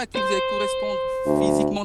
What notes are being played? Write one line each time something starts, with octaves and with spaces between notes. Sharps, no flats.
C5
D2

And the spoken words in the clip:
à qui vous allez correspondre physiquement